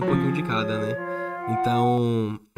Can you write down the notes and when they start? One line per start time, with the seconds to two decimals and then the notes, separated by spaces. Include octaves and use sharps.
0.01 F#3
0.07 F3 G#4
0.52 C#5
0.96 F4
1.39 F#5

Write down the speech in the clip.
um pouquinho de cada, né? Então,